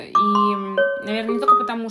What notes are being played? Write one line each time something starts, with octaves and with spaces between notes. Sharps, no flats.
D6
C6
C#5
G#4
D#6